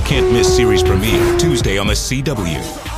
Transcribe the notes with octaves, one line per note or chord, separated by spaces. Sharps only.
F#4
F4